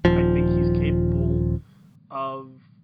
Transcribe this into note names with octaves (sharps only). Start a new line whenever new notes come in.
D#1 F3